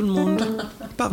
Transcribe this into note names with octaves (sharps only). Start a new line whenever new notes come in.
D4
D#4
A3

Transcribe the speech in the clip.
le monde, par